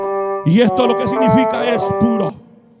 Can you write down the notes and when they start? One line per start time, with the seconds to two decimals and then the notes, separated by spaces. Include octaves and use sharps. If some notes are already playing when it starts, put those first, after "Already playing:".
Already playing: G3
0.66 F#3
0.83 G3
1.05 G3
1.15 A3
1.52 C3
1.59 D3
1.67 E3
1.74 F#3
1.81 G3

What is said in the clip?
Y esto lo que significa es puro.